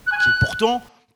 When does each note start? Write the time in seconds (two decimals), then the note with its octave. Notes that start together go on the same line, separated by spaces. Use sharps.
0.06 F#6
0.12 G#5
0.17 F#6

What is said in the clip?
qui est pourtant